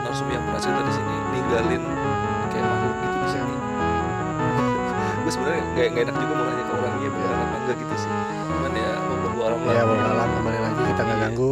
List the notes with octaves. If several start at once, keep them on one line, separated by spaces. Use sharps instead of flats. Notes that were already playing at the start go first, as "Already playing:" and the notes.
Already playing: G#4
C#3
D#2
G#3
C#3 F#4
G#4
G#2 A4
C#4
F#3
E2
E3
C#3
A4
G#2 G#4
A3
F#3
A2 F#4
A3
F#3
C#3
B3
G#3
E2 G#4
F#3
D#3
B2 A4
B3 C#5
B4
F#3
G#4
G#2 A4
B3
F#3
E2
E3
C#3
D#3 F#4
D#4
A3
G#2
C#4
F#3
D#2 G#4
A3
D#3
G#2 A4
G#3
D#3
E2 C#5
F#3
D#3
F#2
A3
E3
G#2 D#5
C#5
B3 D#5
F#5
F#3 E5
D#5
C#5
D#2 B4
A3
D#3
F#4
F#2 G#4
G#3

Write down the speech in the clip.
narasumber yang pernah cerita di sini ninggalin kayak makhluk gitu di Iya. sini. Gue gue sebenarnya nggak nggak enak juga mau nanya ke orangnya beneran apa enggak gitu sih. Cuman ya wallahu alam lah. ya walau malam kembali lagi kita nggak Iya. ganggu